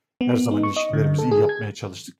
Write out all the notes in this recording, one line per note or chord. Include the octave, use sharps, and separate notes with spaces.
B3
D#4
C#6
D#5
D3
A4
G#4
G#6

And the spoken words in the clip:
Her zaman ilişkilerimizi iyi yapmaya çalıştık.